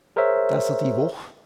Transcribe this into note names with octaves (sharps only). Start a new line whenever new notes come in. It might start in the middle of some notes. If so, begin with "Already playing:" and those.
G#4 A#4 C5 C#5 E5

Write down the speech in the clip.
dass er die Woche